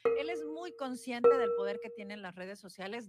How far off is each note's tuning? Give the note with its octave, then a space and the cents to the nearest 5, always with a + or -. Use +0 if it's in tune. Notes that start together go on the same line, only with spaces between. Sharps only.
A#4 -20
A#4 +20